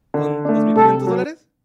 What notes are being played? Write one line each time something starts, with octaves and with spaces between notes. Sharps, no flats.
D3
A3 D4
C3 A4
F#3